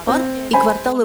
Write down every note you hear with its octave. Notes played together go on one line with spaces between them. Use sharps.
C4
C5 G#5 B5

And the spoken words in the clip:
парк и кварталы